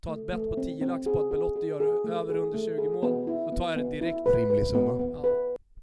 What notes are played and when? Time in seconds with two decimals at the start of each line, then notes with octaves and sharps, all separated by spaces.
0.08 A3
0.33 A3
0.57 C4
0.81 C4
1.06 G#4
1.31 G#4
1.56 G#4
1.80 G#4
2.04 A3
2.29 G#4
2.54 A3
2.78 G#4
3.03 B3
3.27 E4
3.52 B3
3.76 B3
4.01 E4
4.26 B4
4.50 B4
4.75 B3
4.99 B3
5.24 B4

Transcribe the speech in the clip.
ta ett bett på 10 lax på att Belotti gör över under 20 mål, då tar jag det direkt. Rimlig summa. Ja,